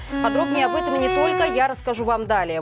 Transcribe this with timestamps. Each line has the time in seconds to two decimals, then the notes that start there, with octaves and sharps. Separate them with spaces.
0.10 C#4
0.55 F4
1.01 F#4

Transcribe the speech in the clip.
Подробнее об этом и не только я расскажу вам далее.